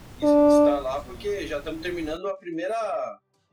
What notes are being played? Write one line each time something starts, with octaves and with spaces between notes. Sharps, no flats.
D4